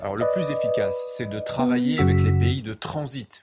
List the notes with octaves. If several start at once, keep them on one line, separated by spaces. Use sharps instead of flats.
B4 D5 D#5
B3
F#2 C#3 F#4 E6 B6